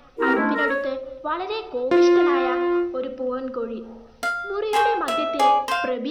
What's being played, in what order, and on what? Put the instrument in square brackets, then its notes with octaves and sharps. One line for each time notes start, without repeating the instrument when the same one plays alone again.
[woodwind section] C4 E4 F#4 G4 A#4
G#3 A3 C#4 D4 E4
A4 A#4
C#5
[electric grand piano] F4
[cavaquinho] F5
G#4 C5 G5 C#6
E5
G#4 D5
C5 F5